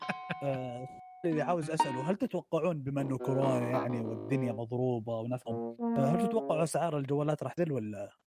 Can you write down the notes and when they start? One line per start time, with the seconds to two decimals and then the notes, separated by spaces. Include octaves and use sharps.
0.02 F#5 C6
1.32 B3 G4
1.62 D#3
1.80 D#4 F#4 A#5
2.98 E1
3.19 B2
3.41 B1
3.60 B1
3.72 C#2
3.88 D2
4.03 G#1
4.31 C3
5.47 A#2
5.80 A#3
6.34 C#3